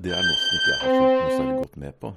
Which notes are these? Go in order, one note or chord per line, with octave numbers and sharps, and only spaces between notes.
G6
C4